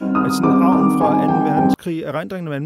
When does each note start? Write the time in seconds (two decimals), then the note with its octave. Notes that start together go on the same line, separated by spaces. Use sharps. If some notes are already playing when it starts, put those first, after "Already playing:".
Already playing: D#3 G3 C4 D#4 F6
0.14 D#3 D#6
0.43 G3 C4 D#4 D6
0.72 D#3 D6
1.00 G3 C4 D#4 G#5
1.28 D#3 G5
1.57 G3 C4 G5